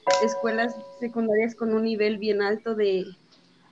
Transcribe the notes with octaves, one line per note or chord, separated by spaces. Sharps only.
C#5 F#5 B5